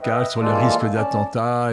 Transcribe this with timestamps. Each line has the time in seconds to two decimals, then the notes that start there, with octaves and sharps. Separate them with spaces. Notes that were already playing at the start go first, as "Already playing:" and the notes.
0.02 B4 D#5 E5 G5
0.41 E3 G#3 A#3 F4 A4 D5
0.96 C#4 D5 A5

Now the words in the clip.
4 sur le risque d'attentats